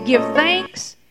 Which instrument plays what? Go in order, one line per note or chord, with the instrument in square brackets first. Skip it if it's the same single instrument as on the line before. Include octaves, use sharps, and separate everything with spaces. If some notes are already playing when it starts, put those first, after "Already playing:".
Already playing: [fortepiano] A#2 A3 C#4
A#2 A3 C#4 D#5
C#5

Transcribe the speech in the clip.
give thanks,